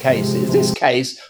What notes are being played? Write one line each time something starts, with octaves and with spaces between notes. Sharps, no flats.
C3 F3 G#3 C4
C3 F3 G#3 C4